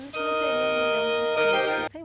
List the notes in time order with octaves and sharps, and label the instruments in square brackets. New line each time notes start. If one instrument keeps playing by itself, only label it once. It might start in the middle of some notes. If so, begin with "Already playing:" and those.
[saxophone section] D#4 A#4 D#5
D#2
A#3
D#3
D#3 A#4 D#5
G4 C5
D#4 F4 A#4